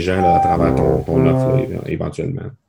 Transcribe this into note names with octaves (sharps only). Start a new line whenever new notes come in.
G5
C2
C3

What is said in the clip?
gens là, à travers ton, ton offre, éventuellement.